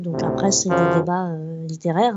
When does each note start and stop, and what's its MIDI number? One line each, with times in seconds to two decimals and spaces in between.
0.13 0.59 38
0.13 0.59 45
0.13 0.59 48
0.70 1.00 42
0.70 1.00 49
0.70 1.00 53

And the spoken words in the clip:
Donc après, c'est des débats euh, littéraires.